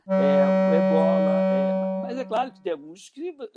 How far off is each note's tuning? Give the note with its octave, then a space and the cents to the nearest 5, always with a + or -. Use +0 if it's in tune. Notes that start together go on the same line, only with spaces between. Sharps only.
F#3 +45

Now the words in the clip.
é, o ebola. É, mas é claro que tem alguns que